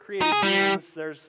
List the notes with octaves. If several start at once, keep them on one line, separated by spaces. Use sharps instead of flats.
D#4
G#4
G3